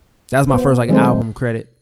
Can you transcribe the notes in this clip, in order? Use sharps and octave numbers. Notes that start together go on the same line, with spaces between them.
B3 C5
D#3 F#3 G#3 A3 C4 C5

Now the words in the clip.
that was my first like album credit.